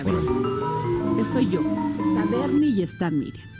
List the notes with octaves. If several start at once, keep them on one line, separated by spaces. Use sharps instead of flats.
F#4
B3 D4 G4
G#4
D#3 G#4
F4
G#3 C#4
E4
E3 D4
D#4
G#3 B3 D4
D4
F#3 D#4
E4
A#3 D4 F#4